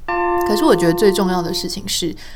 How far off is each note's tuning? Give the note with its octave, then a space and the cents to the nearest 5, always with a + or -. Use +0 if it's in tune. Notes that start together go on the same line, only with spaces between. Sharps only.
F4 +0 A5 +35 D6 +0